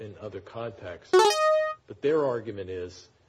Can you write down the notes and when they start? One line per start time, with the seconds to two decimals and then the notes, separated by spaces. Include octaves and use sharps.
1.13 F#4
1.19 A4
1.25 G#4
1.30 D#5